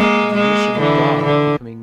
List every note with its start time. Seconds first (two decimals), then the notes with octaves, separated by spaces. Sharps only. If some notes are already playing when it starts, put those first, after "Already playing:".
Already playing: G#3 A#3
0.33 G#3 A#3
0.78 D3 E3
1.24 D3